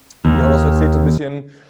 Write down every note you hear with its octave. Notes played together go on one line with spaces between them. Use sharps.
D#2